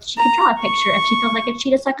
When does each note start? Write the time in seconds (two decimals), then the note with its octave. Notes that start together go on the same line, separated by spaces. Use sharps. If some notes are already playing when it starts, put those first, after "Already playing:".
0.17 A#5
0.59 C#6